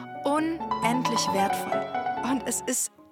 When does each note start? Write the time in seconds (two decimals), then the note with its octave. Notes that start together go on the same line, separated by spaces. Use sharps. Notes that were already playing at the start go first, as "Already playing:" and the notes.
Already playing: B2 F#5
0.15 D4
0.37 C#2
0.60 A3 A5
0.71 B5
0.83 E3 A5
0.94 A5
1.05 D4 B5
1.16 B5
1.27 F#2 A5
1.38 G5
1.50 F#3 F#5
1.72 C#3 E5
1.94 B3 F#5
2.06 F#5
2.17 C#2 A5
2.28 A5
2.39 F#3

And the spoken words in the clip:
unendlich wertvoll. Und es ist